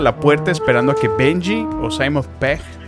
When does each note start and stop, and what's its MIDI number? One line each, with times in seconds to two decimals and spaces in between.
0.11 0.58 51
0.59 1.36 69
1.43 2.08 63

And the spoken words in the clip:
la puerta esperando a que Benji o Simon Pegg